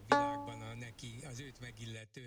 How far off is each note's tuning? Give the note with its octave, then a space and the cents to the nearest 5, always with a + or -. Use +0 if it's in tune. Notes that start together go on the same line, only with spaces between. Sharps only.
D4 -45